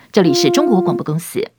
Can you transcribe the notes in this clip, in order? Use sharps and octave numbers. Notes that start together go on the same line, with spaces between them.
F4